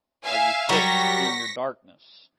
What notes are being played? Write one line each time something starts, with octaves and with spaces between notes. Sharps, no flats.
E5 F5 G#5
F#3 G3 A#4 C#6 A#6 B6